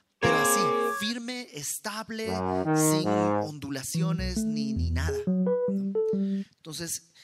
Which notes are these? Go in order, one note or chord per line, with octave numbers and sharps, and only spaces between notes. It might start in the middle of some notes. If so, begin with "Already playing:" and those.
A#3 C4 G#4 C#5 D6
F#2
D#3
G#2
E3
B1
A3
E2
G#4
F#3
B4
G3
A4
G3